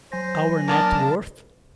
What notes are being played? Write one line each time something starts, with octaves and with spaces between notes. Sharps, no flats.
F#3 C5 G#5 A#6
A#3 B3 D4 A#4 A5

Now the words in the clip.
Our net worth